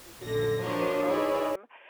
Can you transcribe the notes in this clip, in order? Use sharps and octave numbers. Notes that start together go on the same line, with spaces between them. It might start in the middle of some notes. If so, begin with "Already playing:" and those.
A#1 F#2 D3 A#6
F3 D4 F#4 A#4 C#5 D#5
D#4 E4 G#4 B4 C#5 D5